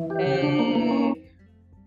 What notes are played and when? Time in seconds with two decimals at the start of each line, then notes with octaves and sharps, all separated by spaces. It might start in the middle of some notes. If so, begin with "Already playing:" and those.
Already playing: E3
0.10 G4
0.26 C#3
0.42 D4
0.59 A#3
0.75 A#3
0.91 C#4